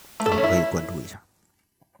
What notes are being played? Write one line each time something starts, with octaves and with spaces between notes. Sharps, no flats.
A3
A4
A3
C#4
E4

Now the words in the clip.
大伙儿可以关注一下。